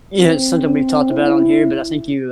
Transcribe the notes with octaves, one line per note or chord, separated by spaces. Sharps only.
C4
C4
E4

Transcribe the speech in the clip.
yeah, it's something we've talked about on here, but I think you,